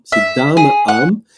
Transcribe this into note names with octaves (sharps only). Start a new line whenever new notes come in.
E5
G#4
F#5